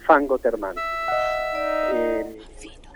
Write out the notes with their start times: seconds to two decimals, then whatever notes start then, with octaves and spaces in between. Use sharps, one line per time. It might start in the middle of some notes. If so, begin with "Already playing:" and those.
0.77 E5 E6
1.08 D#5 F#5
1.55 D#4 D5